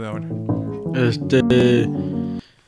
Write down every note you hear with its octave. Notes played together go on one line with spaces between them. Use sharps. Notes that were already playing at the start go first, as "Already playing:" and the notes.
E3
A2
A1
G#3
E3
D3
F#2
A#3
G3
D3
F#2
A#3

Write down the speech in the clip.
de ahora. Este